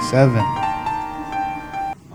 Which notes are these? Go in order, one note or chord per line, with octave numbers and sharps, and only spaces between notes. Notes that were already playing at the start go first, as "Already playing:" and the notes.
Already playing: D#3 A#3 C6
A#5
G5
A5
A5
G5
G5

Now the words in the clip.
Seven.